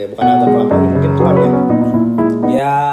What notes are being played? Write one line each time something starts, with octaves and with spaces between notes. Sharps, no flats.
B2 F#5
G#3
F#2
C#3
F#3 G#4
C#5
B4
B3
C#4
A#2 D#4
D#4
A#2 E4
G#3 E4
B3 D#4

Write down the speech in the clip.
ya. Bukan agak kelam lagi, mungkin kelam ya. Ya